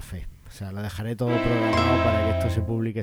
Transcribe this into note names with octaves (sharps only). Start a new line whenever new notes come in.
C4 D#4 E4
F2 E5 C6